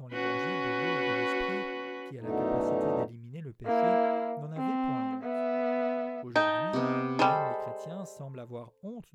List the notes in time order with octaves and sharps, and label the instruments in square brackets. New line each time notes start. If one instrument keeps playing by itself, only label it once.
[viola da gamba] C#4 F#4 B4
[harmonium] F#2 B2 D3 E3 A3 D#4
[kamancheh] A#3 E4
C4
B3 E5
[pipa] D#4 [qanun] G5 A5
[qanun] C3 B3
[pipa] G3 G#3 [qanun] A4 C5 B5